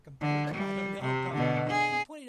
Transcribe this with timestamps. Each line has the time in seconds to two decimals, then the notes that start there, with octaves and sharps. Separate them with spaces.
0.21 D3
0.54 G3
1.02 C3
1.33 B2 D3
1.69 G#4